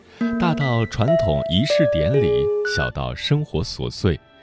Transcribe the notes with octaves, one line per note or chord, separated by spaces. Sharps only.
A#3
B6
E5
D5
G#4
F#6